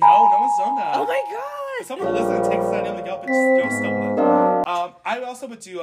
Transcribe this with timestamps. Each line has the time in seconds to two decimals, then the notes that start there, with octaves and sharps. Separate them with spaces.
0.02 G#5 A#5 B5
2.02 A#1 G3 A4 C#5 F5
3.28 C4 B6
3.63 G#2 B3 B6
4.17 F#3 C4 D4 A#4 D#5 F5